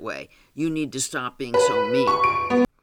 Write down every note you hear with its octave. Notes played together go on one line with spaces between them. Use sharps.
B4
C#6
D7
B3